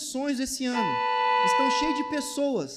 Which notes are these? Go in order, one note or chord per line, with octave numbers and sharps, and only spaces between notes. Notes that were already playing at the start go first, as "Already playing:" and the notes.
B4 A5